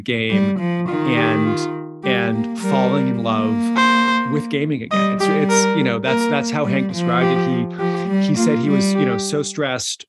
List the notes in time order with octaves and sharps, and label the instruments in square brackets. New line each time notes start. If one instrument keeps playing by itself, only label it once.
[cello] G3
F3
[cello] D#3 [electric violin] F4
[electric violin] G4
F4
[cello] G3 [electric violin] G4
[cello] A#3
[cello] G3 [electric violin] A#4
[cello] A#3
[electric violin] C5
[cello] G3 [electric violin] D#5
[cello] G3 [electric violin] G4
[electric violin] A#4
[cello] A#3 [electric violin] A#4
[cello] G3
F3
[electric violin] G4
[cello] F3 [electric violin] G4
[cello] G3
[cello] A#3 [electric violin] F4
[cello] G3
[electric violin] G4